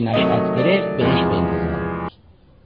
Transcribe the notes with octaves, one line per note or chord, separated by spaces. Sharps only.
C3 D#3 F#3 A3 D#5
D5
E2 C3 F3 G#3